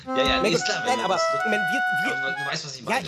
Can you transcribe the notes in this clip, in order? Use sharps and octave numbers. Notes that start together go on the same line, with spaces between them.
C4
F#5
B5
E5
F#5
G#5